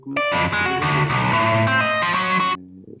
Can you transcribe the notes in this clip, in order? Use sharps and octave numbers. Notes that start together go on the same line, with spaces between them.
D5
F2
G#3
F#4
D2
B1
A2
C4
D#5
F3
F#3
F#4